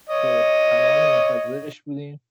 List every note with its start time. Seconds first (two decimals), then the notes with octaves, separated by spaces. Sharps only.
0.10 C#5 D#5